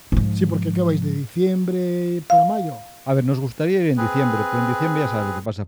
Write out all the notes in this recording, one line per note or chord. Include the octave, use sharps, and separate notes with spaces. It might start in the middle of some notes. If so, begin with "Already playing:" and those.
G#2 F3
F5
C4 G#4 B4